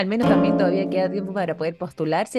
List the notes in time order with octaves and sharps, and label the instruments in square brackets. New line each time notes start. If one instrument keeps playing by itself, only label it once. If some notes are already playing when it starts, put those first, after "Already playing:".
[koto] F3 A3 [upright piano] C#4 D4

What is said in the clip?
Al menos también todavía queda tiempo para poder postularse.